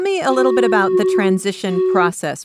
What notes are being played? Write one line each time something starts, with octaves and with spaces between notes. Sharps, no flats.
F#4
F#4